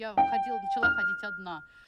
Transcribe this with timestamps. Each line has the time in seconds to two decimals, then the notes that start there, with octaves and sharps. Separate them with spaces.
0.18 G5
0.83 F6